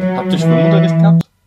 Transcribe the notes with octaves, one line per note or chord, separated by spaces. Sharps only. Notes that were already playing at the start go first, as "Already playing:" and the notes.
Already playing: F#3
E3